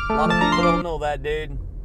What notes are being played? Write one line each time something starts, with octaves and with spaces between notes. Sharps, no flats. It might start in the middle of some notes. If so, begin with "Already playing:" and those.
Already playing: D6 F6
A3
F3 A5
D4 A#5
C6
F3
D6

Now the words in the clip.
A lot of people don't know that, dude.